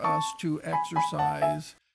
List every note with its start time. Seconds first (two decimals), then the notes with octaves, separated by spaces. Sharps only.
0.04 A5 C#6
0.73 G#5 B5
0.96 G#5 B5
1.19 F#5 A5
1.42 E5 G#5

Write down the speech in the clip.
us to exercise